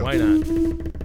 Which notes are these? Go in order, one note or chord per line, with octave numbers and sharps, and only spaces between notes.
E4
D#4
D#4
E4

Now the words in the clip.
Why not?